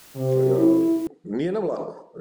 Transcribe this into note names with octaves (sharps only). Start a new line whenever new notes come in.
C3
E4